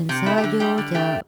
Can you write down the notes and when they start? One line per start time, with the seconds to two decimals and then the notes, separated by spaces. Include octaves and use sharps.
0.09 C3
0.26 A3 E4
0.38 G4
0.44 D3
0.60 G3 G4
0.78 D3
0.94 A3 G4